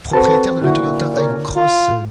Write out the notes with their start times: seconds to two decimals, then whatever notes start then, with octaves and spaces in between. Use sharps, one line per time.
0.13 C4 F#4 A4 B4 C5 A5
0.62 A#2 D3 E4 F#4
1.14 A#4 C#5 D5
1.56 F4